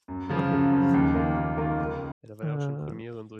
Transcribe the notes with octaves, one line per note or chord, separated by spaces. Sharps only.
F#2
C#3 F3
F#2
C#3 F3
D#2
D#3 A#3 F4 A#4
D#2
D#3 A#3 F4 A#4
C#2